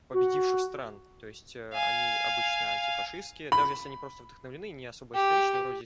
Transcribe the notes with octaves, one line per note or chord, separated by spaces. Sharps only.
F#4
F5 G#5
B5
G4